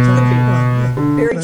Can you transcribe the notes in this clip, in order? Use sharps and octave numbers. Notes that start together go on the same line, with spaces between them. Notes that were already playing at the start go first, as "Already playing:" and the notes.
Already playing: B2
D3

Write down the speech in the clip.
time, well, yeah. Very